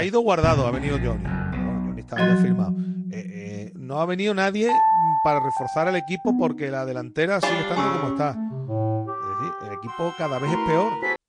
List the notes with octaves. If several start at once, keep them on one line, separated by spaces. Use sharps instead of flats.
A#2 C#3 E3 B3
C2 C#4
A#1 C#3 F3
F#1 F2
B1
F3 F#3 F#4 D#5 C6
A5
G5
B3
D#4
G3 D4 F4 G#5
C#3 C#4 G4 G#5 C#6 E6
A3
C3
A2
G4
F#4 G5 C6 E6
A3 E4 F#4 A#4 B4
F#4 G#4 A4 B4 C5 B6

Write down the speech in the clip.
ha ido guardado, ha venido Johnny. Pero bueno, Johnny estaba ya firmado. Eh, eh, no ha venido nadie mm, para reforzar el equipo porque la delantera sigue estando como está. Es decir, el equipo cada vez es peor.